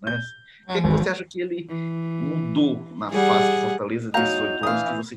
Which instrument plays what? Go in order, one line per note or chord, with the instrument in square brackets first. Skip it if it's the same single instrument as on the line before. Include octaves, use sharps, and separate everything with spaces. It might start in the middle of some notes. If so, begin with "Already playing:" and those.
[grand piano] G6
G#1
[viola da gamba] E3
[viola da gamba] G3 [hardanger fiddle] G#4 F#5
[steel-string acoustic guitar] E2 F#3 [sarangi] D#4 [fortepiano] F#4 F5 A#5 [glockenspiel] G6 F7
[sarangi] E3 [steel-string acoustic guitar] D4 F5 [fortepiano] D#6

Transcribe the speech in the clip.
né? O que, é que você acha que ele mudou na face de Fortaleza nesses oito anos que você